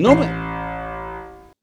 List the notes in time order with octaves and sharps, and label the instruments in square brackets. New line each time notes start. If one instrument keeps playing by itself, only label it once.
[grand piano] A1 C7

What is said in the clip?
número.